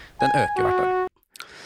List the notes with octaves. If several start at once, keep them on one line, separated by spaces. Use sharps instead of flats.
G#5
F#4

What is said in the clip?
den øker hvert år.